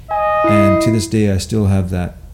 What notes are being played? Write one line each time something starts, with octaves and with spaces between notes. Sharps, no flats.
D#5 G#5
E4 C7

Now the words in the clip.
And to this day, I still have that